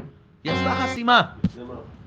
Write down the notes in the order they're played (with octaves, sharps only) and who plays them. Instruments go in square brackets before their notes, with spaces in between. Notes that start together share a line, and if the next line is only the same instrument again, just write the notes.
[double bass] F#2 [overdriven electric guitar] C4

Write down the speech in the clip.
היא עשתה חסימה.